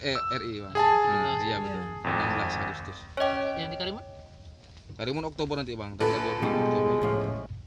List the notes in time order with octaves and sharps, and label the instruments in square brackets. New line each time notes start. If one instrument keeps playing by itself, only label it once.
[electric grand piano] E6
G#4 G#5 A5
G#1 F2
[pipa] C#4 G4 [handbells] C#5 D#5
[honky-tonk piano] A#1 A4 B4
[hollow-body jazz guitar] B2 G3 [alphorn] G#3
[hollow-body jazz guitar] C#2 A2 F3